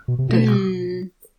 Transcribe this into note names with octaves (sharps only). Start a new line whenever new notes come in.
B2
C3
B2